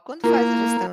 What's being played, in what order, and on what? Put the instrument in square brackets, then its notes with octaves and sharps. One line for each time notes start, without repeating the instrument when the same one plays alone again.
[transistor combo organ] A#3 [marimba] E4 F4 A#4